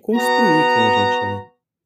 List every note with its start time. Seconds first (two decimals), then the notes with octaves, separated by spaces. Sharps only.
0.15 B3 F#4 A#5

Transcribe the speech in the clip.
construir quem a gente é.